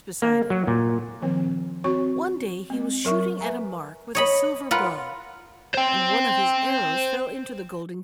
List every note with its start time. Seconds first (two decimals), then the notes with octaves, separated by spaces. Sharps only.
0.22 A#3
0.50 F#3
0.67 A#2
1.22 D#3 F3 C4
1.84 C4 F#4 C#5 C#6
2.70 G#3 C4
3.05 F#3 A#4 E5 C#6
3.41 B4 E5 G#5 A#5
4.15 C#5 D#5 B5
4.71 F4 A#4 B4 F#5
5.74 C5 G5